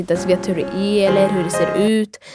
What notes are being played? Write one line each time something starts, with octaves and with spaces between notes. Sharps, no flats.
C2 A#2 F3 C#4
C#4
F#2 D#3 F#3 G#4 C5
C5 D#5